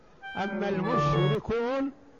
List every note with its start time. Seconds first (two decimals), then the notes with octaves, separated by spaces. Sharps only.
0.23 G5
0.48 G3
0.52 F#3
0.73 E3
0.83 D5
0.93 D3
1.06 E3
1.13 D3 C#5